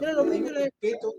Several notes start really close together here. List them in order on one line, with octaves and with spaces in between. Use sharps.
E4 F#4 A4 C#4